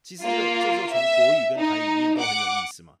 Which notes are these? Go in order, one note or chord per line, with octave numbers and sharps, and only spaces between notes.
A#3 F4
E5
D#4
F#5 D6